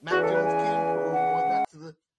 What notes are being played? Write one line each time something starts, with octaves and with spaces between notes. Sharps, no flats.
E2 C#3 E3 F#4
A4
B4
G#5
F#5
C#3 G#3 C#4